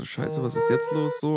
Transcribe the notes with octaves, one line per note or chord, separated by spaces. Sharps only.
D#3
A#4
B4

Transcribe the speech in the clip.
scheiße, was ist jetzt los so?